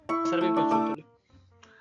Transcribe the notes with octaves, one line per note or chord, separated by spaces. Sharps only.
E4 C#6
E4
A3
D4
A3 D6